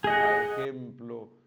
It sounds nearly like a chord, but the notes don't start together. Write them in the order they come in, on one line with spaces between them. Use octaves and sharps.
G#4 D#5 F#5